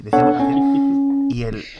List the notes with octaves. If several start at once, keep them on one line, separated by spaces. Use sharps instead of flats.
B3 D4 A4 C#5 F#5
C#4